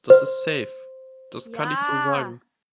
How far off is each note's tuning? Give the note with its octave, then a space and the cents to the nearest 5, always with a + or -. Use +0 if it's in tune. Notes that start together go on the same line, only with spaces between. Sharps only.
C5 +0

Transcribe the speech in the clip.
Das ist safe. Das kann ich so Ja. sagen.